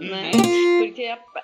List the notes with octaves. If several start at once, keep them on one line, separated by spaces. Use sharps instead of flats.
A#3
G4
F4